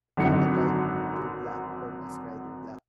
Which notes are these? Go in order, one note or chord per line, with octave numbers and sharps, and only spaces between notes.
G#1 F#2 D3 F#3 D#4 C#7